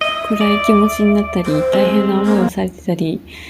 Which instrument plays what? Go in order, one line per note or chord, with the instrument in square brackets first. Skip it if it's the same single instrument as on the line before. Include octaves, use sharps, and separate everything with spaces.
[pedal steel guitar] D#5 [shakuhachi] E5
[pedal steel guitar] D5
[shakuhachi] C5
[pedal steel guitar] G#3 C4
[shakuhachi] A#3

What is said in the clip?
暗い気持ちになったり大変な思いをされてたり